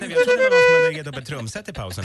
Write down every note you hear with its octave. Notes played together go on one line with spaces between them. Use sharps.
B4
B4
C5
B4